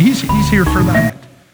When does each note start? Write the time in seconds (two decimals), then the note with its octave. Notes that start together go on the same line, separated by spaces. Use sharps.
0.29 D1 D2 B5
0.66 C#2 D#4 C#6
0.78 A2 C3 D#3
0.95 E3 A3 A#3 E5